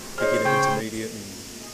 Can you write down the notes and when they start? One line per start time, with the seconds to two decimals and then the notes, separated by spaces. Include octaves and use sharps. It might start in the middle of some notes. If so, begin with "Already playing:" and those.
0.18 D#4 G#4 C5 C#5 F6
0.45 C#3 G5 C#6